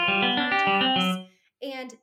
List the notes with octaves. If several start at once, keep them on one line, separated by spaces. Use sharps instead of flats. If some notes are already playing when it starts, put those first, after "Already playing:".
Already playing: F4
G3
B3
D4
G4
G3
C4
F#3